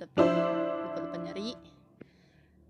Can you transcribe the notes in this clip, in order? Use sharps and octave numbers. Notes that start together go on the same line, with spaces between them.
F3 D4 E4 C5